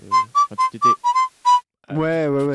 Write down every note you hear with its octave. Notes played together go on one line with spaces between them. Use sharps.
C6
D6
C6
D6
B5
C6
B5